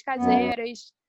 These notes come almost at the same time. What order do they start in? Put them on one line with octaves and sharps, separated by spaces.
B3 F#2 F#3